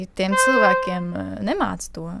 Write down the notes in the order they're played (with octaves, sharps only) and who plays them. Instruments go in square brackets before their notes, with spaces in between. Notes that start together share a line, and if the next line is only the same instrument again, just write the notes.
[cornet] C5